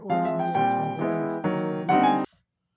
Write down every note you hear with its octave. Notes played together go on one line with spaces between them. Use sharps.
F3 G#3 C4 F5
E5
G5
A#2 G3 C4 G5
E3 G#3 B3 E4
D#3 F#3 A#3
D3 G3 C4 D#4 F#5
G#5